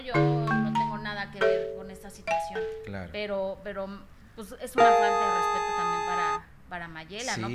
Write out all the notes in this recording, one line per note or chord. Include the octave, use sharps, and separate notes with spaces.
D3 E4 G#4 D5
A3 C#6
A#5
G4 A4 C#5 E5
E5 G#5
A4
G#4 A#4 F5 A5 D#6